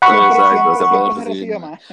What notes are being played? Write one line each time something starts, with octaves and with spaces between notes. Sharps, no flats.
F#5 B5 C#6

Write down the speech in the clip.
Exacto, siempre, se, recibe más.